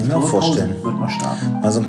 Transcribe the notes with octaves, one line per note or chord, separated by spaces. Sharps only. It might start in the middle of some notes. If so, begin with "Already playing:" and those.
Already playing: E2 C3 D#3
B5
G2 E3 G3 A#3 A#5
C3 F3 G#3 C6
B5
A5
A#5
B2 G#3 B3
G5
G#5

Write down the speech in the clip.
ich mir auch vorstellen. Wird mal starten. Mal so einen